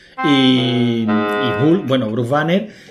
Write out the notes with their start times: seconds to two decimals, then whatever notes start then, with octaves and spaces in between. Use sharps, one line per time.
0.18 C4
0.56 A#2
1.08 G#2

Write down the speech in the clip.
Y, y Hulk, bueno, Bruce Banner,